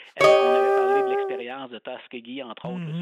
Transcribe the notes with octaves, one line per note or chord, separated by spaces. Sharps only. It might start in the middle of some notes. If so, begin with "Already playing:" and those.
G4 C#5 D#5